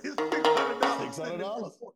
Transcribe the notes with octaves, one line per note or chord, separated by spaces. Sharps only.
D#3
D#3
D#3
C#3
C#3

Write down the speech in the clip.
it's six hundred dollars. Six hundred dollars.